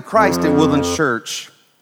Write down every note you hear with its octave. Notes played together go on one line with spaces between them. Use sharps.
F2